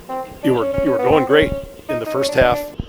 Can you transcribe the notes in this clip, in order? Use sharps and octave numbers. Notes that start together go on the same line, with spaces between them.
C4
D4
C#4
C#4
C#4
B3
C4
C#4
C#4
D#4
D#4
C#4
D4
D4
D4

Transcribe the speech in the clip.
you were you were going great in the first half.